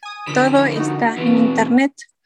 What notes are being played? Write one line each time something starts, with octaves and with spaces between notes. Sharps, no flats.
G#5 D#6
D3 F3 B6
D#4 F#4
B2 E3 C4 B4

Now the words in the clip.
Todo está en Internet.